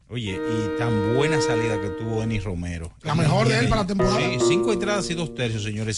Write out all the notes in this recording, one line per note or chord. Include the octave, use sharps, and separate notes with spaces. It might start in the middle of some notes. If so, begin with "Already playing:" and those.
D#4 A#4
C3 F5
B2
A#2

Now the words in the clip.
Oye, y tan buena salida que tuvo Denis Romero. La mejor de él para la temporada. Sí, cinco entradas y dos tercios, señores.